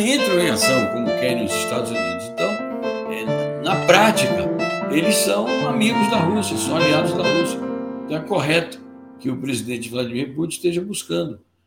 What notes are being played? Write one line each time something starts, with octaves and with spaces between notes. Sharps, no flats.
A#3 C5
A3
G3 E5
F3 D5
F3
A3 E5
A#3
E5
E5
C4
A#3
A3 C5
A3
D3 D5
D3 E5
E3
G3 D5
F3
E3
F3 E5
G3
A3 D5
A3 C5
D3
C3
A#2 A#4
G2
G2
A2
C3
D3 C5
E3
F3
A3
G3 C5
C4
A#3
C4
A#3